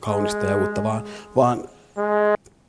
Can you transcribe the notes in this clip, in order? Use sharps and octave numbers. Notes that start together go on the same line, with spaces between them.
G#3
G#3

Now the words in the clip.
kaunista ja uutta, vaan, vaan